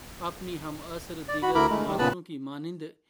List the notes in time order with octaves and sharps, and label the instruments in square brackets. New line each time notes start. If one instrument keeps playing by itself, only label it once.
[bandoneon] D5
F#4 B5
D2 E4 A#4 B5 D6
G#3 A3
D#3 G3
A#2 C#3 B3 B4 A5 B5